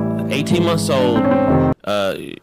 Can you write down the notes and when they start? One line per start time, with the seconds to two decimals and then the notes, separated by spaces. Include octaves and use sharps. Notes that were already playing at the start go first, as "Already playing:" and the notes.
Already playing: A1 A2 E3 G3 E4
0.51 G#1 G#2 E3
0.98 D4
1.16 C4
1.24 C#4
1.31 C4
1.47 F1 C3 D#3